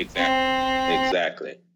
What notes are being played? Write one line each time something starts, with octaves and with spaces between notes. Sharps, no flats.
C4